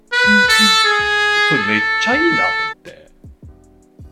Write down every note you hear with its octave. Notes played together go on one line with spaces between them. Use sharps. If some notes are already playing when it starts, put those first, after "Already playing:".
B4
A4
G#4
A4